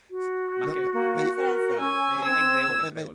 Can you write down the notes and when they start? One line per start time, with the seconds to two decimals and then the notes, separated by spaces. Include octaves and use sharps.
0.11 F#4
0.93 A#3
1.37 A#4
1.80 C#4 G#5 E6
2.25 C4 E6 G#6